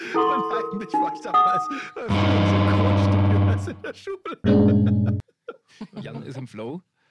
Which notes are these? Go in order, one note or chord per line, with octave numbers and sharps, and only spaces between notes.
E4 A4 F#5 C6 C#6
C6
A#4
D#4
F#5 D#6
G2 D#4
G2 A#2 G#3 C#4 D4